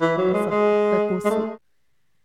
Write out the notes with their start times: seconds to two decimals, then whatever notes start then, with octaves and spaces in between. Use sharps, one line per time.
0.01 E3
0.18 F#3
0.33 G#3
0.50 G#3
1.25 G#3
1.30 A3